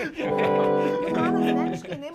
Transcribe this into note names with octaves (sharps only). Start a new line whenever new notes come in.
D3 G3 C4 B4
E3 G#3 B3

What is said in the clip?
Nu, man asmeniškai jinai